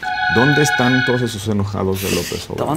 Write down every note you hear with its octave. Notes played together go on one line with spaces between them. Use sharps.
F#5 G#5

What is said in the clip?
¿Dónde están todos esos enojados de López Obrador?